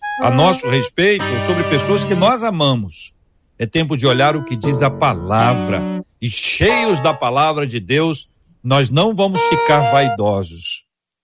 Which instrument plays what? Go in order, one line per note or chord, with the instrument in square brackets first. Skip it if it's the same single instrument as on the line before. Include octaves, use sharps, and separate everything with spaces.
[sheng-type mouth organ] G#5
C4
B4
[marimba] G2 D#5 E6 [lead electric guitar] G3 [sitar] D#4 [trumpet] D5
[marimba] C#3 G#3
[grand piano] E4 F#6
[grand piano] F#1 [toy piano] E4 A4
[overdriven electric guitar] F#3 [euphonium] D4 [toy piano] F#5 [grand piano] D#6
[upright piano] A4 C#5 D#5 G#5 A5
[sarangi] A#4
F5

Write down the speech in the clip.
a nosso respeito, ou sobre pessoas que nós amamos é tempo de olhar o que diz a palavra. E cheios da palavra de Deus, nós não vamos ficar vaidosos.